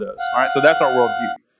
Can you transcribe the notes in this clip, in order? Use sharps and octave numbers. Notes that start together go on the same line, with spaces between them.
F5 F#5